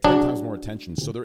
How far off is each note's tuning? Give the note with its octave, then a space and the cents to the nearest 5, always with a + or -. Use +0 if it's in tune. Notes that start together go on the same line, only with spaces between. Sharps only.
F#3 +0 D4 +0 G#4 -25